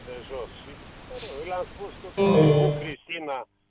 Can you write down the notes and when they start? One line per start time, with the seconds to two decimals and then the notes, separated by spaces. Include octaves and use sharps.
2.18 G3
2.26 F3
2.34 D#3
2.42 D3